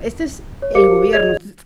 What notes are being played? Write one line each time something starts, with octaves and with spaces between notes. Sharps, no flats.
C#5
G4 A#4 C5 F5 D6 C#7
G#4 C#5 D#5 G#6 F7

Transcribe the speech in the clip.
Este es el gobierno.